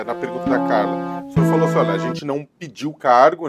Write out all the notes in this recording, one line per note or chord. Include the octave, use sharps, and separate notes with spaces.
F3
C#4
E3 A3 E4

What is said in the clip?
é, na pergunta da Carla, o senhor falou assim, olha, a gente não pediu cargo,